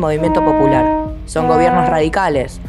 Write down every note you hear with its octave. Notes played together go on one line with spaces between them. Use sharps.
D#4
B3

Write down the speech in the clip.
movimiento popular. Son gobiernos radicales,